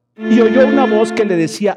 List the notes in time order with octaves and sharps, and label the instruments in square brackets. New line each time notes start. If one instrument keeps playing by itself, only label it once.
[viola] A3 F4